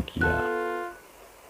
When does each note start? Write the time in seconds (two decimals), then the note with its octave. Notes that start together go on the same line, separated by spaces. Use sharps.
0.21 B3 F4 A4 F#6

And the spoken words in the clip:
किया।